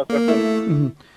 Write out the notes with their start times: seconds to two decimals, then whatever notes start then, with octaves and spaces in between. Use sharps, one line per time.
0.10 A#3
0.28 A3 E4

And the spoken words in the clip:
los tres puntos.